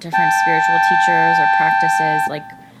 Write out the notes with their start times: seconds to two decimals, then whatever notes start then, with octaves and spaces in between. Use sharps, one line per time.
0.13 G5 A5